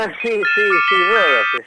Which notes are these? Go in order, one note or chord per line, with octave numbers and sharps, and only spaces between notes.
D#7
F6 A6 E7
D6 F6 C#7 D#7
D6 B6 G7
D#6 F6 G6
F6 C#7 D#7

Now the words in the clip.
ah, sí, sí, sí, rodas,